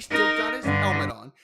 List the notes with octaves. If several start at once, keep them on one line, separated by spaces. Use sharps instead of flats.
D#4 A#4
G2 D3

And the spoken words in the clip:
still got his helmet on.